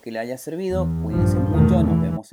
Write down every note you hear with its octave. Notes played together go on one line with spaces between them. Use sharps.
E2
A#1 G2 F3
E2 B2 D#3 A3
E3